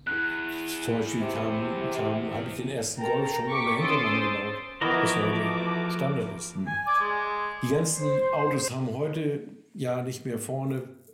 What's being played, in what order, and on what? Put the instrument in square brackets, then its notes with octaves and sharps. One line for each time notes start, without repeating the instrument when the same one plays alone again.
[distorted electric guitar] E2 [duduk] E4 [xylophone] F#6
[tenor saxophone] C3
[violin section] A4 A#4 G5 A#5
C#6 D6 B6 C#7
C#4 C6 D#6 E6 A6 D7
C5
[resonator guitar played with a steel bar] E3 B3 [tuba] F3 [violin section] A3 D6 [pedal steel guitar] F#4 A#4 D#5
[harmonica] G#5
D5 G#5 D6
G#3
[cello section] C5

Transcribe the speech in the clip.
zum Beispiel kam, kam, habe ich den ersten Golf schon ohne Henkelmann gebaut, was ja heute Standard ist. Mhm. Die ganzen Autos haben heute ja nicht mehr vorne